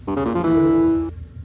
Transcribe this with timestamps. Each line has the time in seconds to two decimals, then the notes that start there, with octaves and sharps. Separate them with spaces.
0.07 G2
0.16 C#3
0.25 A#2
0.35 F3
0.44 E3